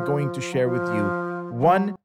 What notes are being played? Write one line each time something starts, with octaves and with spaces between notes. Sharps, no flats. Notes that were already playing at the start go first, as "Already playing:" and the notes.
Already playing: F3
F#3
F3
F#3